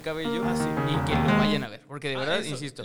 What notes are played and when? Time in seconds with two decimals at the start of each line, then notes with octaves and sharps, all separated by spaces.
0.25 A#3
0.42 D#2
0.60 D#3
0.77 C#3
0.94 E1
1.11 D#2
1.28 G#3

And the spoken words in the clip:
cabello Ah, sí. y que lo vayan a ver, porque de Ah, verdad, eso, insisto.